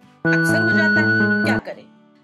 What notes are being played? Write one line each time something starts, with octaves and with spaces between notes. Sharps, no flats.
E3 F#6
A2
G#3
A2
G#3
A2